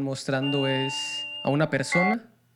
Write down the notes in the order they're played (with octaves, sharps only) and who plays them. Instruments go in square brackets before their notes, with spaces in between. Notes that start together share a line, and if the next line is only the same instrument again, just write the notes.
[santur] D4 A5 [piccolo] F7
[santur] C#4 F#5 [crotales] B6 C7